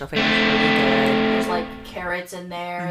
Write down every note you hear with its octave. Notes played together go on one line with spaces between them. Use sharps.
A3 C4